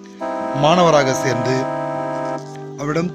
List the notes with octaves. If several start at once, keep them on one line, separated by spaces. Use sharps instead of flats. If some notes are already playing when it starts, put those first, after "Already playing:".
C4 D#4 E4